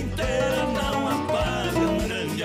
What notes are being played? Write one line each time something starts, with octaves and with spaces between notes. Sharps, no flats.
C4
C#4
D4
C#4
C#4
D4
D#4
F4
F4
E4
D#4